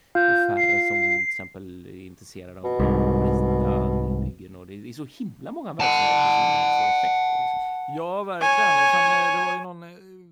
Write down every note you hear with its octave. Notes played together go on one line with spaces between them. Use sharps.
F4 F5 G6
C7
B2
C2 G#2
F#5 A5
C#5 G#5